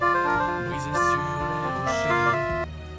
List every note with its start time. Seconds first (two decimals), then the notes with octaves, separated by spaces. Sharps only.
0.01 F4 D5
0.14 C5
0.24 D4 A#4
0.39 C5
0.47 F4
0.71 D4
0.94 F4 D5
1.17 D4
1.40 F4
1.63 C4
1.86 A#3 E5
2.09 F4 F5
2.26 D5
2.32 F4 E5